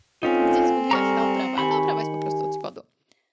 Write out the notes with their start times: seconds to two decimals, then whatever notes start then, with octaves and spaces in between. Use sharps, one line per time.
0.23 C4 C#4 D#4 F4 A4 G#5
0.91 G3 A#5 C#6 F6
1.58 D#3 G4 G#5 B5 C#6